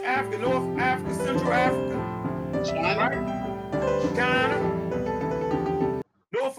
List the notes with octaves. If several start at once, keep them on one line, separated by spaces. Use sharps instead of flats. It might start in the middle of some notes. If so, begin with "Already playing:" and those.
Already playing: G4
A2 G3
F2 C3 F3 G4
G2 D3 F3
F2 E3 G3
B4
F2 D3 F3 C5
D5
C5
D2 C3 G3
A2 F3
D2 C3 F3
E2 C3 G3 D5
E5
A2 E3 G3 E5
C2 B2 G3 E5
G5
A2 G3
D2 D3 G3 D5
C5
B4
F2 D3 G3
B4
A2 F3 B4
A4
G4
F2 E3 G3 A4
C2 B2 G3 B4
A4
D2 C3 E3 A4
B4
A4
E2 D3 F3 G4
G4
C3 G3 A4